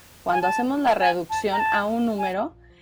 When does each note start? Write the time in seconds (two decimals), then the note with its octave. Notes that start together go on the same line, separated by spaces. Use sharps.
0.32 G#5
0.41 A5
1.00 G#5
1.29 A5
1.52 A#5
1.59 A5
2.18 G#5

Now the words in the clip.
cuando hacemos la reducción a un número,